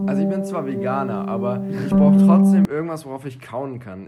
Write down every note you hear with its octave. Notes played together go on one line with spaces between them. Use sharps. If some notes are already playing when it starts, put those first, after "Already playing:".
Already playing: G3
G3